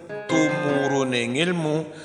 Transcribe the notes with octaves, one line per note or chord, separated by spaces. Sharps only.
G#3
C3 C5
F3
C3